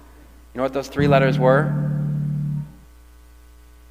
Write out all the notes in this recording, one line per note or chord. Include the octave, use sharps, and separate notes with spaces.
D3 F#3 A3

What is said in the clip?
You know what those three letters were?